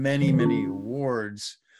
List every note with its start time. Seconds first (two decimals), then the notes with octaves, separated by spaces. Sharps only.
0.22 E3
0.28 D3
0.34 D#3
0.40 F4
0.46 C#4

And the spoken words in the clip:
many, many awards.